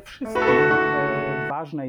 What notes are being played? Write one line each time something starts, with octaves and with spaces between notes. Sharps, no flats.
A3
F#4 B4
A4
D3 F#4 B4
F#4
D3 F#4
A3
D3